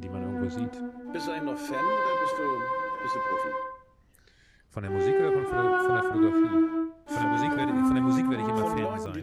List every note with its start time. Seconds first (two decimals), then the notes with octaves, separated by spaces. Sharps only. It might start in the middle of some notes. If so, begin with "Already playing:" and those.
Already playing: B3
1.08 D4
1.72 C5
2.35 C5
2.98 C5
4.88 G4
5.51 F#4
6.14 E4
7.09 D4
7.72 C4
8.36 A3